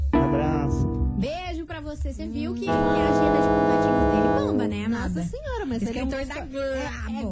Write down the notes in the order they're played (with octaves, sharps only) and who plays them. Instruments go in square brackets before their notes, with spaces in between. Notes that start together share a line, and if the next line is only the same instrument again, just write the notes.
[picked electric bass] C2 B3 D4 [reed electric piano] E4 A#4 B5
[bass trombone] G#2 [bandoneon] E3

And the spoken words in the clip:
Abraço. Beijo pra você. Você viu que, que a agenda de contatinhos dele bomba, né, amada? Nossa senhora, mas ele é, um Escritor da é, é Globo.